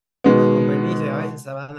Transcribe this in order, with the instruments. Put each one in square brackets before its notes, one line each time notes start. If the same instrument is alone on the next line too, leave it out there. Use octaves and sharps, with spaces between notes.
[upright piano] B2 D#3 G#3 B3